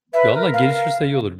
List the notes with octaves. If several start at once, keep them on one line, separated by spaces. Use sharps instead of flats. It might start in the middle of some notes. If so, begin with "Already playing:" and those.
B4 E5
A#4
F5